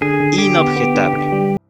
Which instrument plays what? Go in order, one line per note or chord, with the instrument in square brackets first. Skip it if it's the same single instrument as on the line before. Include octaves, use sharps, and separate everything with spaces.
[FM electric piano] D3 [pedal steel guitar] G#4
[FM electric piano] D3
[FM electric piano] D3 [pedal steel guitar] G4
[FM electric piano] B3
B3
D3
D3
G3